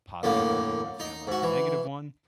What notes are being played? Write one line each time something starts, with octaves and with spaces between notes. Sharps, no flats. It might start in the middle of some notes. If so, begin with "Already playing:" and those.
F#2 A2 D3 A#3
D#4
G#2 F#4
E3